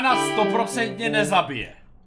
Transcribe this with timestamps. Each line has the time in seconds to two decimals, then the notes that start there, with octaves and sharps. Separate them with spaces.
0.10 D3 E4 G4
0.41 G3
0.72 C3
1.04 D3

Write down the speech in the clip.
nás stoprocentně nezabije.